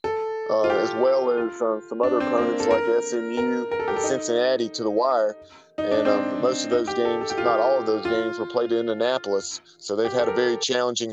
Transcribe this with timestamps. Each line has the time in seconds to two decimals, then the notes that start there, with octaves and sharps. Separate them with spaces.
0.04 A4
0.64 F4
0.70 G4
1.37 F4
2.03 D4
2.20 C4
2.38 A#3
2.60 A4
2.71 A#4
3.37 A#4
3.71 A#4
3.80 A4
3.88 G4
3.96 A4
4.04 D#4
5.78 D#4
5.91 D4
6.05 C4
6.71 D#4
6.87 G4
7.05 A4
7.21 A4
7.30 G4
7.38 F4
7.46 G4
8.05 F4
10.05 G4
10.20 A4
10.28 A#4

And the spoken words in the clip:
uh, as well as uh, some other opponents like SMU and Cincinnati to the wire. And um, most of those games, if not all of those games, were played in Annapolis. So they've had a very challenging